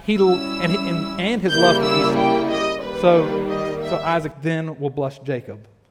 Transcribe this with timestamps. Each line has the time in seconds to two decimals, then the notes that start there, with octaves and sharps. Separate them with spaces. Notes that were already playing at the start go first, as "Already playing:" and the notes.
0.17 G3 C#4 E4 E6
1.50 C#3 G3 A#3 E4 G6
1.84 E6
2.17 G5
2.50 D#5
2.83 D#3 G3 A#3 B4
3.49 D#5
3.83 E5